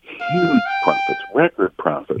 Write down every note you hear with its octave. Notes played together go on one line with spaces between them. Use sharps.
F5
G5